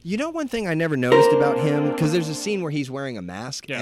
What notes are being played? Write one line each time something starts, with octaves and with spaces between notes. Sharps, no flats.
A#3 C4 D4 A#4 C5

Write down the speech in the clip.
You know one thing I never noticed about him because there's a scene where he's wearing a mask Yeah.